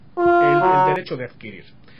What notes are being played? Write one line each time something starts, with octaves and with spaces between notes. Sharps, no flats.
F4
F#3